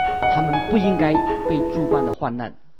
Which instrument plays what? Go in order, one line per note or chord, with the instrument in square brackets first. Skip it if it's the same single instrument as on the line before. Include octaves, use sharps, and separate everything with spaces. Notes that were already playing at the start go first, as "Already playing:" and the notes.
Already playing: [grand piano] F#5
[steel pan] G#4
[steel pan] D#5 [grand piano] F#5
[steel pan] D#4
[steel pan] D#4 [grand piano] G#5
[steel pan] G#4
D#5
D#4
[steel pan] E4 [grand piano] A5
[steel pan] G#4
B4
E4
E4
G#4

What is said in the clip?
他们不应该被诸般的患难